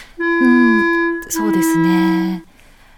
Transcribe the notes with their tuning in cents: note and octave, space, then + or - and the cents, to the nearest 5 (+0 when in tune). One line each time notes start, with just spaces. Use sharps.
E4 +40
E4 -20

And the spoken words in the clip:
うん、そうですね